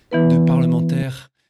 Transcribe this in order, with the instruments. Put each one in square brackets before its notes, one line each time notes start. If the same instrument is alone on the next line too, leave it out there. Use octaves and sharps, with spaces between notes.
[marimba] E3 B3 E4 B4